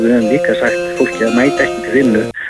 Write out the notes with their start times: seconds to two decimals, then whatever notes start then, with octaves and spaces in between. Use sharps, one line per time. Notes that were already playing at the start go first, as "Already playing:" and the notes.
Already playing: C5
0.21 F3
0.66 F3 C5
0.97 C5
1.12 C4
1.27 F4
1.36 D#4
1.45 F4
1.57 F3 D#4
2.02 A#2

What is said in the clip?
að við hefum líka sagt fólki að mæta ekki til vinnu